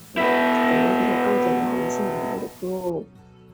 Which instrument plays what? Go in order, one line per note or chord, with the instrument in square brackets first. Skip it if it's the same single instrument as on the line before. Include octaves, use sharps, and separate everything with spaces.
[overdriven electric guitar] B2 E4 [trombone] B3